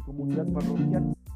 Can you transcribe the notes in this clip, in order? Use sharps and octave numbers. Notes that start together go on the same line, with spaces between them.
C#3
F3
F3
A#3
D3
A#3